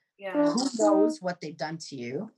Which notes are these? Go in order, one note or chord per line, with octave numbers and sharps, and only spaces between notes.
D4
D#4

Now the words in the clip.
Yeah. Who knows what they've done to you?